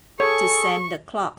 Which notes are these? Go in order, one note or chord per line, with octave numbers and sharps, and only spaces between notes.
G#4 A4 C#5 C#6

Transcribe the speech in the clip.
to send the clock.